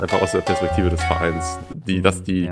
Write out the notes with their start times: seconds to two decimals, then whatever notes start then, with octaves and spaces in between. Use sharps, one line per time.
0.08 A4 E5 A5
0.47 F4 G4 C#5
0.71 E2
0.98 C#4 F#4